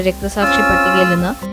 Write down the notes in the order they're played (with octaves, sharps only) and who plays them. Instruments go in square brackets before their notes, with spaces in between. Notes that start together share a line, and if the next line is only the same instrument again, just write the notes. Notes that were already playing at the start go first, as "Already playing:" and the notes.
[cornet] C#4 [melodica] F4 E6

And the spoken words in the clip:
രക്തസാക്ഷി പട്ടികയിൽ നിന്ന്